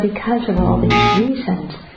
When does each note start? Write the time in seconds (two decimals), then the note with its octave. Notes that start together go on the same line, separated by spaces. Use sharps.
0.57 A1 A#2
0.91 B2 G#4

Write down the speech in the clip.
because of all these reasons,